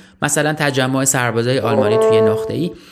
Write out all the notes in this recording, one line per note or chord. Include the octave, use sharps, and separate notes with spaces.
A2
C#3
C3
G#3
A3